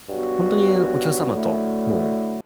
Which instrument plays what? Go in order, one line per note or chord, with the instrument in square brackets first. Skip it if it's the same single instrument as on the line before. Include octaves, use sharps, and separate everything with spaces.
[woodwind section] G2 F#3 B3 F#4
D3 F#3 A3 E4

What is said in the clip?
本当にお客様ともう